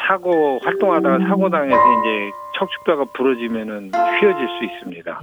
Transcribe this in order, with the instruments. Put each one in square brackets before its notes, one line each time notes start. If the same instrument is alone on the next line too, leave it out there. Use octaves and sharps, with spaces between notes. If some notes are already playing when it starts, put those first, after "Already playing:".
[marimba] A6
G4
E4
F#3
G3
[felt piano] D5 B5 C6 A#6
[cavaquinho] F4 A4